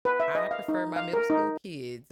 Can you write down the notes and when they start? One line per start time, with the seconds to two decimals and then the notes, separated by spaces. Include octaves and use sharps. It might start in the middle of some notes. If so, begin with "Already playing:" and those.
0.05 B4
0.20 E5
0.35 D#5
0.51 F5
0.68 D#4
0.96 F5
1.13 A#4
1.30 D#4